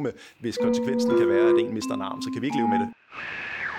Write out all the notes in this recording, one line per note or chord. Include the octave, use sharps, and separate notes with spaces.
A#3 B4
F4 B4 B5
C4
A#3 G#5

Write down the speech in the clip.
med. Hvis konsekvensen kan være, at en mister en arm, så kan vi ikke leve med det.